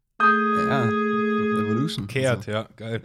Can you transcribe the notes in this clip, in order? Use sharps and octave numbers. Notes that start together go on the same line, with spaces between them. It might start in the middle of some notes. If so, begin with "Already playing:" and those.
A3 G#4 D#6 G6